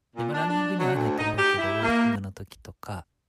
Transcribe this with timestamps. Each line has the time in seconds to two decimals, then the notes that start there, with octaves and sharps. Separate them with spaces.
0.16 A#2
0.33 D4
0.48 D4
0.78 F#3
0.94 D2
1.17 D#4
1.37 G4
1.58 E4
1.82 A#3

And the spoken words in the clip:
で、まあランニングには合わないと思うけど、ウォーキングの時とか、